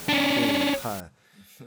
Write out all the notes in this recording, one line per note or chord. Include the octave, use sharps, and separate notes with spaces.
C#4 D4